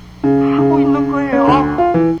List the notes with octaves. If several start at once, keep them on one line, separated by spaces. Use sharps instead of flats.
C#3
C#3
C#4
D2
F4
E3